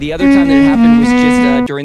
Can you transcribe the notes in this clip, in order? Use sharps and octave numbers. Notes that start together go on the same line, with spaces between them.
C#4
C#4
A#3
B3